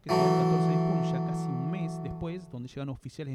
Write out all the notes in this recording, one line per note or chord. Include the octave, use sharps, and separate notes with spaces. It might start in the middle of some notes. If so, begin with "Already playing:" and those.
E3 F#3 A3